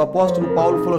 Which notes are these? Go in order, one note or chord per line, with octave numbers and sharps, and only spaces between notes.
C#5
F3 C5
C5
F2
A#4
C3 G#4
D#4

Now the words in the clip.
apóstolo Paulo falou